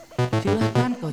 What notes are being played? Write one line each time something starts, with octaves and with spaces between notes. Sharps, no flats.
B2
A2
G2
A2
B2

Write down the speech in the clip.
Silahkan kau